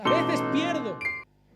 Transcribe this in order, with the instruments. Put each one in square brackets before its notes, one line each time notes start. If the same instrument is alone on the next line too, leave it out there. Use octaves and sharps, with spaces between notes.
[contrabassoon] A1 [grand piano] B2 G7 [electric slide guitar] D#4 A4 [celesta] C6 D6
[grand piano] C7 D7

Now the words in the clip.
A veces pierdo,